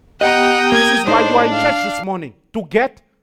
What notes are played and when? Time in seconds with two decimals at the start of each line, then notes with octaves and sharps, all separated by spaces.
0.21 B3 G4 D#5 F#5 G5 A#5 D#6
0.72 A#3 G#6
1.07 A2 G#3 D4 D#4 C5 A5
1.52 F5